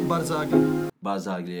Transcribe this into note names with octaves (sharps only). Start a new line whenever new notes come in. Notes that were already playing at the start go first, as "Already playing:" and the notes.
Already playing: F3 C4 D#4 G#4
D#3 C4 F4 G#4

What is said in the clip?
inte... Barzagli. Barzagli,